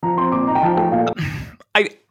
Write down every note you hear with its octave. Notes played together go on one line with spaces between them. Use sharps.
F3 A#5
C4 C6
A#2 D6
D#4 A#5
G5
F3 A5
A3 G5
A#2 F5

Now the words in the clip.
I